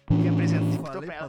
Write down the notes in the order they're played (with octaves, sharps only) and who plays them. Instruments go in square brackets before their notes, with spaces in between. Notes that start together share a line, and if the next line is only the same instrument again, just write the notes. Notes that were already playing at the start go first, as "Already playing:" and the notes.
[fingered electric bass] A2 E3 C#4 D4